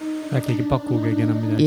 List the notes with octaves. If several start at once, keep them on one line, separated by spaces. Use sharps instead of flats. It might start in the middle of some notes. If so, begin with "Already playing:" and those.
Already playing: D#4
D4
D4
D#4